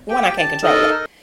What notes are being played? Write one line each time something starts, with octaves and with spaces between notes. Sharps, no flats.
G4 G5
A5
D#4 A4 A#4 D#5